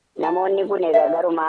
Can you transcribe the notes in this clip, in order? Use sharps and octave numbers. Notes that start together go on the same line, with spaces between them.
F4 A4 A5
E4 G4 A#4 E5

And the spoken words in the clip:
Namoonni kun egaa garuma